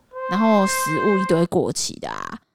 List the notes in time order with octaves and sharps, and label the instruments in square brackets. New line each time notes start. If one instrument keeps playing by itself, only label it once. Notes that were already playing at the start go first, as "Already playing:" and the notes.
[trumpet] C5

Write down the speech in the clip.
然后食物一堆过期的啊，